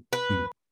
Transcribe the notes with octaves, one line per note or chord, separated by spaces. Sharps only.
B4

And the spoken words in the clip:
うん。